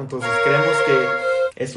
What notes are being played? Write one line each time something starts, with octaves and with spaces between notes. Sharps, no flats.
A#4 C#5 F5
C5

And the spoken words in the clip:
Entonces creemos que es